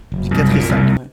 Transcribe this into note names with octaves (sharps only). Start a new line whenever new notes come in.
F#1
C2
A#2
C2